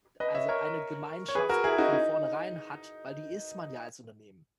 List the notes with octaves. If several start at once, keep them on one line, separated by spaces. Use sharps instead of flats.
B4 D#5
C#5 E5
A#4 C#5
C#5
G#4 B4
F#4 A#4
E4 G#4
D#4 F#4
D#4